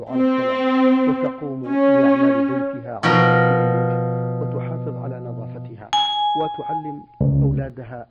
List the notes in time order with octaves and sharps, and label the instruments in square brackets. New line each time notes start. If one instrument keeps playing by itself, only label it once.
[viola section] C4
C#4
[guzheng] B2 F3 A#4 A#5
[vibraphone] G#5
[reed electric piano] C#2